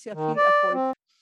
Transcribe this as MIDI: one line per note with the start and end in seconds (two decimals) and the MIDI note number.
0.13 0.32 51
0.37 0.72 74
0.72 0.91 60